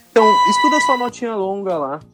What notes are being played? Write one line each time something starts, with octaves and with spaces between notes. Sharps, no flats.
B5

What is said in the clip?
Então, estuda sua notinha longa lá.